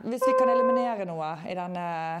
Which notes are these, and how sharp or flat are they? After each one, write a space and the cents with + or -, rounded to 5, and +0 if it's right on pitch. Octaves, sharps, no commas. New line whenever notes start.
C5 -20